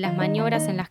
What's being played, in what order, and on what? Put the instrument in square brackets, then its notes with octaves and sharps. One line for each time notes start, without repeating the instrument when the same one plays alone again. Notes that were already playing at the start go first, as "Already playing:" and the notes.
[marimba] D#3 [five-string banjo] F4
[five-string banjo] D#4
[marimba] A#3 [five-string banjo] F4
[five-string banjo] D#4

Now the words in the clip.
las maniobras en las